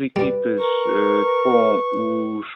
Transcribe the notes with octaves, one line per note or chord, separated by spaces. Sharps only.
G3 B4
A#4 C#6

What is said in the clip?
equipas uh, com os